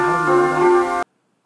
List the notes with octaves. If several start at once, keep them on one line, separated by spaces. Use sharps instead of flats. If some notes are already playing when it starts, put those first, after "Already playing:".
Already playing: D4 F4
C4 F4
D4 F4 G4